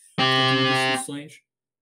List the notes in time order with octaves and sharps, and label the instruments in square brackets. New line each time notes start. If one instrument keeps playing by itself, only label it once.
[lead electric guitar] C4 G4